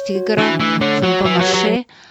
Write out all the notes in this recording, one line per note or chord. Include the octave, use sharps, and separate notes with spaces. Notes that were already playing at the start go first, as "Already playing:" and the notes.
Already playing: C#5
F#4
E3 D4
E3 A3
D3 C#5
F#3 F#4
E3 B4
F#3
G4
F#3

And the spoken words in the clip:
Figaro von Beaumarchais